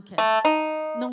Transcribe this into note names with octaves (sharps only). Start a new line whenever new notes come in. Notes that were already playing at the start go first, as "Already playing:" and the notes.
A3
D#4